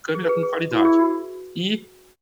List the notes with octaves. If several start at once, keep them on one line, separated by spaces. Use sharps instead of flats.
G#4
B4
G#4
G#4
E4 F#4
G#4
F#4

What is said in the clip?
câmera com qualidade. E